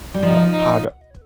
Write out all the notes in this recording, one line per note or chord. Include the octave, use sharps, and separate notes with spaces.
G3
F3 D#4
D#4